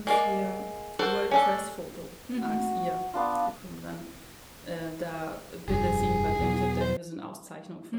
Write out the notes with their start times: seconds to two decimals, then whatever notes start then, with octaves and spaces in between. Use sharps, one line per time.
0.07 G#3 A#3 D5
0.99 F#4 A4 A#4 C5
1.31 C#4 D4 A4
2.39 F#4
3.13 B3 D4 F4
5.68 F1 G2 G#4
6.39 E2 B2 F#3
6.81 C5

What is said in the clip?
hier World Press Photo, mhm. als ihr. Wir können dann äh, da Bilder sehen, was irgendwie, da haben wir so eine Auszeichnung von.